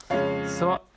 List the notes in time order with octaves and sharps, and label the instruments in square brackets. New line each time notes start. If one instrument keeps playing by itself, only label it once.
[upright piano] F2 C#3 G#3 C#5 F5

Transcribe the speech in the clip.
Så